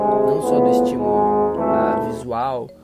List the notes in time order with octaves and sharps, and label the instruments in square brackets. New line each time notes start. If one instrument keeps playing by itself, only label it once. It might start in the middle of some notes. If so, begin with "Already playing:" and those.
Already playing: [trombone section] D2 C3 G#3 C4
A2 F3 G#3 B3
G#1 G#2 G#3
G#1 G#2 E3 A3